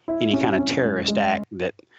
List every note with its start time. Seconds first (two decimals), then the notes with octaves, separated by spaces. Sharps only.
0.08 E4
0.33 C#4
0.59 C#4
0.84 G#3
1.08 G#3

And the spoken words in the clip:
any kind of terrorist act that